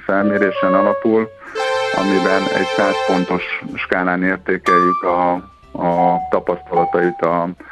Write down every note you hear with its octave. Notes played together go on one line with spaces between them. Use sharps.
D5
C#5
A4 C5 G5
D6
F#5
G5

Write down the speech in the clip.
felmérésen alapul, amiben egy 100 pontos skálán értékeljük a, a tapasztalatait a,